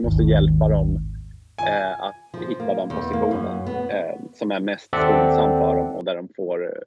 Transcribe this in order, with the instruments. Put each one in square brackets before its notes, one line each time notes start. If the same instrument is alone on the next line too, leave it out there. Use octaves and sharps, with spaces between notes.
[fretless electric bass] G#1 D#2
[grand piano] G#5
[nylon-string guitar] F3
A#3
E2
A#3
F#2
B3
[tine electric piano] D#2 C4 A4 D5 E5 F#5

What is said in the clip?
måste hjälpa dem att hitta den positionen eh, som är mest skonsam för dem och där de, får,